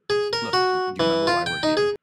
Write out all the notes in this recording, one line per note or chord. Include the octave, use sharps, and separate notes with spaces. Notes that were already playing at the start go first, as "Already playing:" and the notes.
G#4
A#4
F#4
E3
F4
G5
D#4
G#4